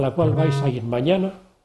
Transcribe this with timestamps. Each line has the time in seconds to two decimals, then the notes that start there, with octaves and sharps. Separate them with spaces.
0.23 A#2
0.28 A2
0.34 C#3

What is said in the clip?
la cual vais a ir mañana